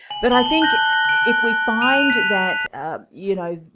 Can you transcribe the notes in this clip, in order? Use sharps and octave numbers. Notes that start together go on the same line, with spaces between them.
G#5 F#7
A5 F#7 G7
F#6 G6 A#6 F#7
F#6 D7
F#6 D#7 F7
B6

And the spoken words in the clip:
But I think if we find that uh, you know